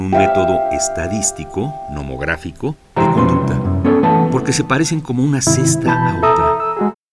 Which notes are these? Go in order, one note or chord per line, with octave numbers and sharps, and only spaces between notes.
G4 E5 F5
C2 E3 G#3 G4 C5 A#5
F2 B2 C#4 B4 C6
C2
F#2
B3 C#4 A4 C#5
E3 A3 B3 B4 A5
G#2 C3 D#3 E4
B2 E3 A5 B5 G6
A4 E5 A#5 D#6 E6
E6
G#3 F#4 G#4